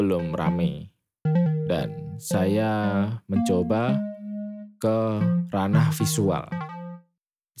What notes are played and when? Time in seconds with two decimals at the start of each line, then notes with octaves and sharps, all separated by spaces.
0.19 F3
0.46 F3
1.25 D#3
1.35 F3
1.46 D#3
1.78 D#3
2.31 F3
2.83 G3
3.36 A#3
3.88 G#3
5.21 F3
5.73 D#3
6.00 D#3
6.52 F3
6.61 D#3
6.69 F3